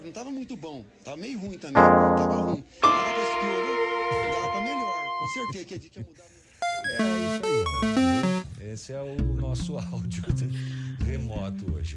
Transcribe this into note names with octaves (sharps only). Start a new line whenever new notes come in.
F2 G#3 A#3 D4
F4 A#4 E5 C6 D6
F5
G#6
A3
A4
C#6
A3
C4
F#3
B1 E4
F3
C3
D2
G3
E2